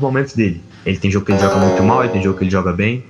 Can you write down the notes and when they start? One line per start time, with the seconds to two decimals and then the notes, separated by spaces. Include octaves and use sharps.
1.31 G2
1.41 G3
1.51 C#3
1.62 F#2